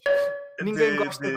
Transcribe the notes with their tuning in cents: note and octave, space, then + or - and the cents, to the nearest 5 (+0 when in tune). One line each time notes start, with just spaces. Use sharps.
C#5 +45